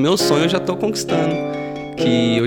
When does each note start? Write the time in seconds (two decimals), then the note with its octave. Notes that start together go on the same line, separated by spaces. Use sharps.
0.08 C#6
0.19 C#3 F3 G#3 C6
1.08 D3 G3 C4 C#6
1.31 D6
1.53 C#6
1.76 C#6
1.98 C3 E3 A3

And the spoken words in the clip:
meu sonho eu já estou conquistando, que eu